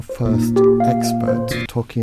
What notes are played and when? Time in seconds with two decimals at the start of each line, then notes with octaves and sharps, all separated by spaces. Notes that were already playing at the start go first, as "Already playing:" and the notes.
0.09 C5
0.26 A#2
0.33 D#4
0.56 G4
0.80 F5
1.04 F5
1.28 C5
1.51 A#2